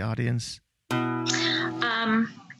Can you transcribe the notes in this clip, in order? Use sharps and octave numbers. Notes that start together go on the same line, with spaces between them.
B2 E4